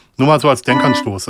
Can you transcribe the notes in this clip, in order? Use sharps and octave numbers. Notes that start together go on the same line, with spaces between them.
C4 D4 B5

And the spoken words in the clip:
nur mal so als Denkanstoß.